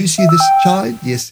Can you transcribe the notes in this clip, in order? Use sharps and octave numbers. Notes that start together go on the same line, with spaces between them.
E5
E6
G5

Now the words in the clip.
you see this child? Yes,